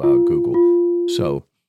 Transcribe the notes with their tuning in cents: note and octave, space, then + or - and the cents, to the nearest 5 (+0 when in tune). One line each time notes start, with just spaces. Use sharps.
F4 -15
F4 -5